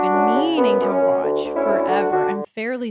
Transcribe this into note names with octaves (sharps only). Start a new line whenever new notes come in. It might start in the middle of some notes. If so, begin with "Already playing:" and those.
Already playing: D4 F#4
F#2
C#3
F#2 B3
F#2
C#4
F#2
D2
D2
C#4 E4
D2
D3 D4 F#4
D3 D4 F#4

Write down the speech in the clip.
been meaning to watch forever. I'm fairly